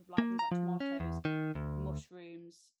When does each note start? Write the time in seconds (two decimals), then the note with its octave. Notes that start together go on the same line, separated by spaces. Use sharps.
0.18 A#3
0.39 A#5
0.51 F3
0.80 C#4
1.00 E2
1.25 D#3
1.55 D2